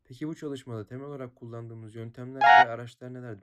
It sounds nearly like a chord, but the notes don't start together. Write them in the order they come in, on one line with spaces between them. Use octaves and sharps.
G#5 F5 A#5 F#5